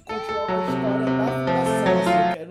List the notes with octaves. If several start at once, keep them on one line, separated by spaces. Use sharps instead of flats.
A4
A4
F#3
C3
C3
C3
C3
F3
A3
F#3
F4